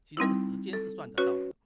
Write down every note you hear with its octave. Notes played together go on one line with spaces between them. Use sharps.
G3 C4 D#4 E4
A4
C#4 F#4 B4 C#5